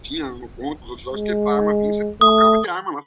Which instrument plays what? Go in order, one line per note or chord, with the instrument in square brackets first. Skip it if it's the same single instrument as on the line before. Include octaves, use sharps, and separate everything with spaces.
[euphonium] G#3
[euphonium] A3 [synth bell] D#6